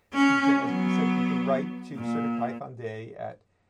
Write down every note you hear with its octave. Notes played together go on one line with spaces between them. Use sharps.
C#4
F#3 B3
A#2